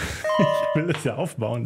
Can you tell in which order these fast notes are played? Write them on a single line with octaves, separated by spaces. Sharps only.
D#5 C6 B5 D5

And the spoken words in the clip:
Ich will das ja aufbauen.